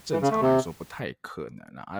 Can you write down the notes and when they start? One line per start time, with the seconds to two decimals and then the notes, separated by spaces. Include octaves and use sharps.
0.12 E3
0.21 C#3
0.31 A3
0.41 C3